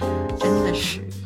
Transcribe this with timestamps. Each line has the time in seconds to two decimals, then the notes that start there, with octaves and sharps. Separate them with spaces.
0.01 C3 G#3 D4 G#4 C5
0.41 C3 G#3 D4 G#4 C5